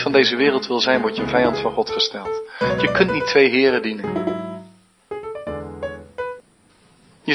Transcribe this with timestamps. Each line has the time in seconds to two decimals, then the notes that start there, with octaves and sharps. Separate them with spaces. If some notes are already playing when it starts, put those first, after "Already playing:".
Already playing: B2
0.10 A3
0.37 A3
0.46 G#3
0.82 A3
0.94 G#3
1.06 A3
1.17 C#2 C#3 E3 G#3 B3
1.26 A3
1.35 C#4
1.44 E4
1.53 G#4
1.89 A4
2.25 A4
2.61 C#2 B2 F#3 B4
2.70 C#5
2.78 B4
2.87 D5
2.97 C#5
3.08 B4
3.20 B4
3.68 A4
4.04 G#2 G#4
4.08 F#3
4.16 E4
4.27 E4
5.11 G#4
5.23 A4
5.35 D5
5.47 E2 D3 G#3 D5
5.83 C#5
6.18 B4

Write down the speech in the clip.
van deze wereld wil zijn, word je een vijand van God gesteld. Je kunt niet twee heren dienen. Je